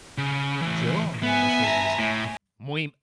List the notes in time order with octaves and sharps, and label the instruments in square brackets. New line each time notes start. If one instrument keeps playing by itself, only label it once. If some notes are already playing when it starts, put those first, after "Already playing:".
[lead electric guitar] C#3
E3 A3
[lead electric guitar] B3 [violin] E5 G#5
[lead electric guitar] A5 A#5
A2